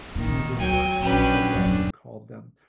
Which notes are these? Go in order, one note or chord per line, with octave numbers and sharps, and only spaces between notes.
A#2 D#3
D2 F#3 G5 G#5
A#1 F#3 C#4 D4 G4 B4
D#1 F#2 D4